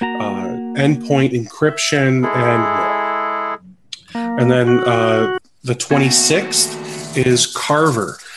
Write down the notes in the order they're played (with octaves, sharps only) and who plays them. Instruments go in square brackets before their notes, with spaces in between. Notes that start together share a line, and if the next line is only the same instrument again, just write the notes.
[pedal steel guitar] A#3 F#4 A#5
[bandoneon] E5
G#3 E4 G#4 A4
[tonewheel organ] A#3
F#4
[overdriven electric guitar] D#2 A3 [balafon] B3 [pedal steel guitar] F#4